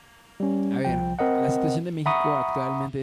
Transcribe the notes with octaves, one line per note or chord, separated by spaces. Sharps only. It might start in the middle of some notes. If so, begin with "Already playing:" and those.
G3 C#4
C2 F3 G5
C4 A#4 D#5 F#5
E5 F#5 A#5 B5 C#6 D#6